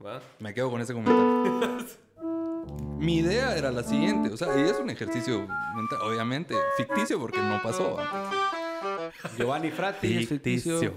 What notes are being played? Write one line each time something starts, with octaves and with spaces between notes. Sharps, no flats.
B3 A4
E4
D2
A3 D4
F#4 G#4 C#5
E4
G#5 F6
D6
C#5 D#5 C#6
C#4 D#4 C#5 B5
F#4
F#3
D4
G3
G4
E4
G3
E3